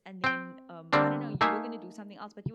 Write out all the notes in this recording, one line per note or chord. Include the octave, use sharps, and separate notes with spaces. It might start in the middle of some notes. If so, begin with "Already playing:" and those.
C4 G5
D3 G3 A#3 C4 D4
A3 A#3 D#4 E5 F5 G#5